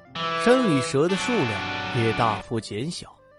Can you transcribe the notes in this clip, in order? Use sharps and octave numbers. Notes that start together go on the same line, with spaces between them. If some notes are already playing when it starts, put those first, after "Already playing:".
E3
F#3 D4